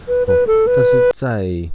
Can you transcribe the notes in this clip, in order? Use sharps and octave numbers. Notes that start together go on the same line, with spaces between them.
B4
B4
A4
B4